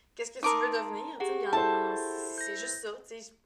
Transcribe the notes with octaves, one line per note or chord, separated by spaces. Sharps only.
D#4 A#4 A5 C6 D6 D#6
G4 G#4 F#5
E4 A4 C5 A5
G6 A#6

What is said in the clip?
qu'est-ce que tu veux devenir, tu C'est juste ça.